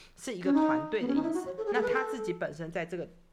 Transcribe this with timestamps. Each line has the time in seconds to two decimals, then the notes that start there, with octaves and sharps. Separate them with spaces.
0.44 C#4
0.54 D#4
1.00 B3
1.08 C#4
1.16 D#4
1.23 E4
1.34 F#4
1.46 C#5
1.57 A4
1.66 G#4
1.75 A4
1.82 B4
1.92 A4